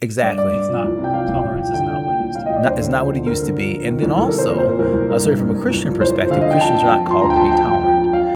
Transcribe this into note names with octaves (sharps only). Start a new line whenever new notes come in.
G2 D5
G2 D5
G2
F3
C2
C3
G5
F3 F5
C2 G5
F3
F3
D3 G5
D3
A#2
C2
A#2 F5
D#5
C2
D5
D2 C5
D3
F3
D3
D3 A#4
D3
F3
F3
D#3
C2
C2 A4
A#4
C3 C5
A#2 A#4
C5
A#2
A#4
C2 A#4
C2
G2 A#4
G2
G2
G2
C2
F3
C2 C5
F3
D3 F5
D#5
D3 G5
F3 A5
F2
F3
F3 C6
D2 A#5
G5
F3 A5
F3 G5
F2
F3
F2
F3 F5